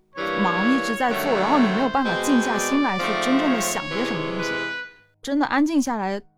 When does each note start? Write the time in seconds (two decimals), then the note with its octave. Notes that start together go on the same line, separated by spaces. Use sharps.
0.16 G2 E3 G3 A#3 C#5
1.09 G2 D#3 F#3 A3
1.56 C5
2.02 B2 G#3 C4
2.50 D5
2.97 G#2 F3 A3 C4
3.43 C#5
3.90 C3 E3 G#3
4.38 B4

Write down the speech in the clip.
忙，一直在做，然后你没有办法静下心来去真正的想些什么东西，真的安静下来